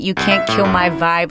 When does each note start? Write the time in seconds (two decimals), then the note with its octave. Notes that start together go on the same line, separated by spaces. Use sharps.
0.17 C2
0.31 E5
0.48 A2
0.64 F#2
0.80 E4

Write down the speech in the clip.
You can't kill my vibe.